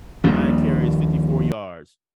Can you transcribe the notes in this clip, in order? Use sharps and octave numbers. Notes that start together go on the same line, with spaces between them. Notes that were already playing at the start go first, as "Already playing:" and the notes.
A#1 D#2 D#3 G3